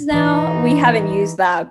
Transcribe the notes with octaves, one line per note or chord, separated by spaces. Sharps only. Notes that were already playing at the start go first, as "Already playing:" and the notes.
E3 D#4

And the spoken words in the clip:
now. We haven't used that,